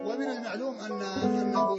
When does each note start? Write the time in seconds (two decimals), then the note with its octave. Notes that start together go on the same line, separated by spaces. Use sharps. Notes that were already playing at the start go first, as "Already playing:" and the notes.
Already playing: A3 C#4 B4
0.23 D5 F#5 A5
0.56 E4
0.89 G#4 B4 F#5 C#6
1.16 C#4
1.21 G#3 B3 A4
1.55 E5 B5 D6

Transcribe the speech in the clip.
ومن المعلوم أن أنه